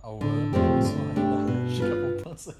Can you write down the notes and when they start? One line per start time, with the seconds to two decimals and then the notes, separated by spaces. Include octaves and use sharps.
0.21 A2 D3
0.53 F2 F3 A3 C4 G4
0.68 B2
0.76 A2
0.84 G2 D3
1.16 A3 D4 G4
1.47 B2
1.80 B3 F4 B4